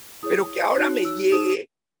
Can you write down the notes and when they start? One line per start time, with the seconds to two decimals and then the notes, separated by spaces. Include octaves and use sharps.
0.23 E4 G#4 C#5 D#6
0.77 D#4 F#4 C#5 F#6
1.05 E6
1.32 D#4 G#4 C5 D#6